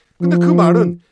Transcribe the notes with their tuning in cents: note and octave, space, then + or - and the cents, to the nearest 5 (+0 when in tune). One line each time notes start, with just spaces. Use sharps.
F3 -10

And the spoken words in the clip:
근데 그 말은